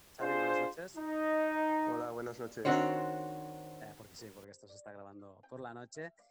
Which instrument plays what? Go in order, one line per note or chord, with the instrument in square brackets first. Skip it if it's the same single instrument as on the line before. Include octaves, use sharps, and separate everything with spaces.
[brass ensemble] D4 F4 G#4 C5
D#4
[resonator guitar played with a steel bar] D#3 C4 D4 F#4 C5 C#5